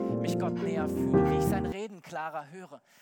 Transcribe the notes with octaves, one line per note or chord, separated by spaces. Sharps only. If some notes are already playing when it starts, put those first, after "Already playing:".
Already playing: G3 A3 C4 F4
A#2
F3
A#3
G3
F2
C3
D#2 G4
A#3
D#2